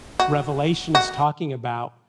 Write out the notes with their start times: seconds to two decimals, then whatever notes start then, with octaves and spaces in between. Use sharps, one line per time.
0.20 F#4
0.95 F#4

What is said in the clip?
Revelation is talking about